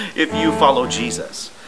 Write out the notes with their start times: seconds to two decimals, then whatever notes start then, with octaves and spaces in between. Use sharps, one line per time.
0.30 F#2 E3 G#3 A3 C#4 G#4
0.80 E2 D3 A3